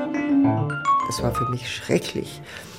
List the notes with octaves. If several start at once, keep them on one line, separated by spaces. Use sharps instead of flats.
D4
C#4
A2
D3
F6
C#6
C6
C2
D#6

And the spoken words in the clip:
Es war für mich schrecklich,